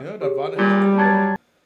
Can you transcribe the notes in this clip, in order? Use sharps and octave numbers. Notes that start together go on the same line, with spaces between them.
G4 G#4 C#5
A#2 G3
F#3 A5 G#6 A6